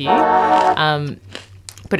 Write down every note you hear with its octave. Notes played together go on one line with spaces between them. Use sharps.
F#3 A#3 D#4 F#4 A4